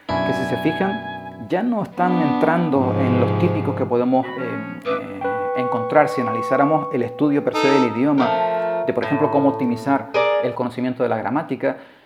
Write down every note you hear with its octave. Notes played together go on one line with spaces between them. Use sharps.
F#2 B2 D4 E4 G#5
B3 D4
G#2 C3 F3
F#4 B5
F3 C#4
B4 E5 D6 D#6
B4 G5 C#6
D#4 A4
F3 A3 A#4
A2
G#4 A#4 D5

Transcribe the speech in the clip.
que si se fijan, ya no están entrando en los típicos que podemos eh, eh, encontrar si analizáramos el estudio per se del idioma, de por ejemplo cómo optimizar el conocimiento de la gramática,